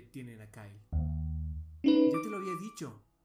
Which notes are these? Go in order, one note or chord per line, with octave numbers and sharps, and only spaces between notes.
D#2
C#4 D#4 B4
D6